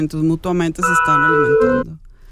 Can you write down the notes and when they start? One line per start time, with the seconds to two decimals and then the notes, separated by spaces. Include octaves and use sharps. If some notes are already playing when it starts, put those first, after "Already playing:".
0.83 B4 E6
1.28 A4
1.60 B3 C5